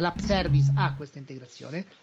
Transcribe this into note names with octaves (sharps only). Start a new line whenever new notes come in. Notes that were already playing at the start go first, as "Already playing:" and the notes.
F#3
A3
E3
D4
C#3